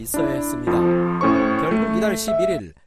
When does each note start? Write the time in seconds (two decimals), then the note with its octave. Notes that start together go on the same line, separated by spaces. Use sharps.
0.14 D4 E4
0.67 F2 F3
1.21 A2 C#4 C5 C#6
1.71 A3
2.28 E5